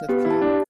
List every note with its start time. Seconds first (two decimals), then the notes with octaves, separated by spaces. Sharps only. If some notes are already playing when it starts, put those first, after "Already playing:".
Already playing: F5
0.09 B3 G4
0.25 E4
0.31 A5
0.42 D4